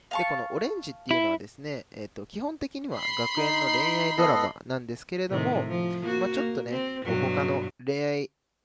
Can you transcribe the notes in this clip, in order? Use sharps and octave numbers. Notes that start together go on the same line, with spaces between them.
F5 A5 C#6
E4
B5 C6 C7
D#4
B3 A4 D#5
A2 C3 D#3
F3
A#3 F#4
A#3
C4
G2 B2 F#3